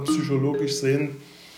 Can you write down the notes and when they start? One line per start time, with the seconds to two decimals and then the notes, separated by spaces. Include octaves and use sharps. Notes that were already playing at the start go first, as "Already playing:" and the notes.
0.08 F3 D#4
0.54 G#4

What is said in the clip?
psychologisch sehen.